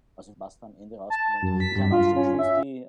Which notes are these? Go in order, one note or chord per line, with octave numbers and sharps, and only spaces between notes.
A5
F#2
B6
G2
F4
C#4
E5